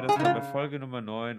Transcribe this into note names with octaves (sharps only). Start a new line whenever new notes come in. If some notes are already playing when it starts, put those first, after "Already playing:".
Already playing: F#2
G#4
C#3 D#4
F4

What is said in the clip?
Das war bei Folge Nummer 9.